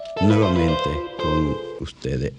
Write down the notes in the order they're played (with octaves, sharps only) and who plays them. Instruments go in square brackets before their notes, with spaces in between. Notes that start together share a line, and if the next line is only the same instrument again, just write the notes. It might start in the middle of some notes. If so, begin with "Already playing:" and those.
Already playing: [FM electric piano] D5 E5
[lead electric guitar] A4 [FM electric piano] E5
[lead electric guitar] B4 [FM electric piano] F5
[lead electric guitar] C5 [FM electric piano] E5
[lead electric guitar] B4
[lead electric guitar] C5 [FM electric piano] D5
[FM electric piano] B4
F4
F4
[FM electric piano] A4 [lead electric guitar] C5
[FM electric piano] G#4